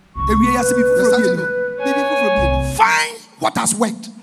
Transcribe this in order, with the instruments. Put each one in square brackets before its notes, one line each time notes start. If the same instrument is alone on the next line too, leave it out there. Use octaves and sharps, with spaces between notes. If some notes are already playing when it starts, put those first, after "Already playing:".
[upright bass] C2 D3 [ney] C#6
[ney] B4
[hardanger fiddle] C#5 G#5
[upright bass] C2